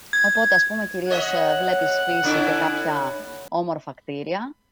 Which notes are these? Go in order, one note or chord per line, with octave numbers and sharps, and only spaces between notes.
G#6
C#5 D#5 E5 F#5
D3 C#4 E4